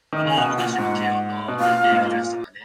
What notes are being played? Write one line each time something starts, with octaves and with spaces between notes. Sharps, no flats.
D#3
C#3
G#5
B2 F#5
A#2 F#5
G#2 F#5
B2
A#2 F5
A#2
G#2
A#2